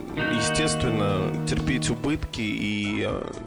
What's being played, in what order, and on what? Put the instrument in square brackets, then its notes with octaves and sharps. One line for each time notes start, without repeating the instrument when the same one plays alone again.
[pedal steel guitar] D#3 A#3 D#4 F#4 G6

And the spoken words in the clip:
естественно, терпеть убытки и а,